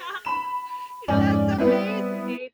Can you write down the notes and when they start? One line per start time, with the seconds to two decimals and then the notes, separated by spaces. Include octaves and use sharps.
0.25 B5 E7
1.08 F2 G#2 C#4 D5
1.58 G3 B3 C4 E4 B4